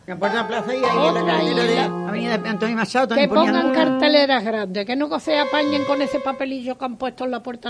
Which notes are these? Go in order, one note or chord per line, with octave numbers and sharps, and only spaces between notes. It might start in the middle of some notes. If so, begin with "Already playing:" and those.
G#4 A4 E5 G5
F3 A#3 C5 G5 C6 C#6
C4
C5 C#5